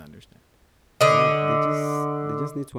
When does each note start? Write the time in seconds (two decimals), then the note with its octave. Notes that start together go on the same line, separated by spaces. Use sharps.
1.01 D3 D#5